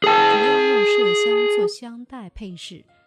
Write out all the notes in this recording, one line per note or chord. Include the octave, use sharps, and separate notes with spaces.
G#4 A5